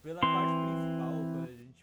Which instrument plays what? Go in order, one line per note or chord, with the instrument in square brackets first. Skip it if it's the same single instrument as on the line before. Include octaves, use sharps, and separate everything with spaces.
[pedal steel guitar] E3 C4 C6